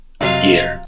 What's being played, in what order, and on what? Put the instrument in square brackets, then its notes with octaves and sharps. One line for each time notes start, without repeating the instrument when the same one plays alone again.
[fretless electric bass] F1 [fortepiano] C3 F#3 [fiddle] F4 F5 [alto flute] D#5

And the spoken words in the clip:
year